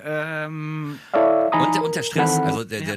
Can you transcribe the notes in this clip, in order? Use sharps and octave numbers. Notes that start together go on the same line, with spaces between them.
E4 A4 C#5 D5 E5 F5
E3 D#4 G#5 A#5 B5 D#6
A#4
D#3 E3 C4 A4 F#5 B5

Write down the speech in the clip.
Ähm, Und der, und der Stress, also der, der Ja.